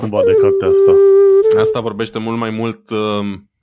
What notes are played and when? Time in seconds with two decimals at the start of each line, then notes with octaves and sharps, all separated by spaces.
0.16 C#5
0.23 A#4
0.31 A4
0.38 G4
0.64 G4
1.43 A4